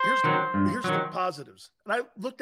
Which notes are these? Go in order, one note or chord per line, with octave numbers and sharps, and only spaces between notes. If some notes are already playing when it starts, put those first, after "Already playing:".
Already playing: C5
D#3 F#3
G2
D#3 F#3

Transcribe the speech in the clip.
here's the here's the positives. And I looked